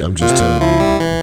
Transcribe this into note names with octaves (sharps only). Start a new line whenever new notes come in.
A#2 F4
C3
A#2
F3 E4
G3
E3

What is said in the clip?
I'm just telling you,